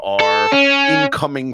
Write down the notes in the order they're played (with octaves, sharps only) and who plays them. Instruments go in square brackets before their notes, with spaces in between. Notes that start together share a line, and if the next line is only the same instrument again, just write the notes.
[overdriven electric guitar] A4
C#4